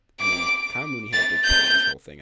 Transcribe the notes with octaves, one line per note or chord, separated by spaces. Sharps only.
D6
A6
G6